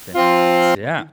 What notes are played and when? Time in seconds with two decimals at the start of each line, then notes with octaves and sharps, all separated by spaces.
0.14 F3 C4 F4